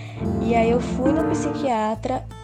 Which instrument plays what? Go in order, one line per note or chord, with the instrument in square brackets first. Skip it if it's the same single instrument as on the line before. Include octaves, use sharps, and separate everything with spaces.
[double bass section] C2 F2 A3
[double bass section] D3 A#3 [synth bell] D#4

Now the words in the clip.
E aí eu fui no psiquiatra